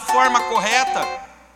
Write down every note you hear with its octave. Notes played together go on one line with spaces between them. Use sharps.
F#4 A5
F#4
C5
C5
F#4 G5
F#4
C5